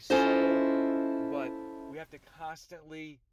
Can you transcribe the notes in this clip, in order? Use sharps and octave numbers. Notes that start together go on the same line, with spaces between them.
C#4 E4 F4 A4 C5 D#5